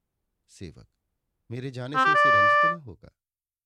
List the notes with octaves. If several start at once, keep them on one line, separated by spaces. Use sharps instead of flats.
C4
G4
D5